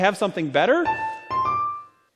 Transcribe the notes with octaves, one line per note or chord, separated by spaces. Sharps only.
A5
C6
D6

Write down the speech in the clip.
have something better,